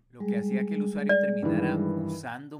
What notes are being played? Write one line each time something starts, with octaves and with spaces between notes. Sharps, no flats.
G3 G#3 G#4
D5
G2 D#3 E3